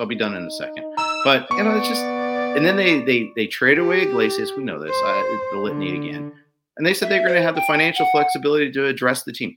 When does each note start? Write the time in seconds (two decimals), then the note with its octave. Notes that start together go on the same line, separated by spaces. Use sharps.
0.15 D#4
0.97 D#4 A#5 E6
1.51 B3 D5 C#6
3.77 G4
4.89 C5
5.65 D3
7.02 E5
7.28 C5
7.55 G5
7.96 F#5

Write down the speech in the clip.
I'll be done in a second. But you know, it's just and then they they they trade away Iglesias. We know this. Uh, the litany again. And they said they're going to have the financial flexibility to address the team.